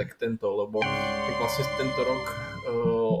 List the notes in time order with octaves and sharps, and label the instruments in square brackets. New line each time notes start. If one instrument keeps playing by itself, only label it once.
[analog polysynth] C2 G#2 C#3 [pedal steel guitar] C#5 F#5 G5 [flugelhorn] D5 [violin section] C6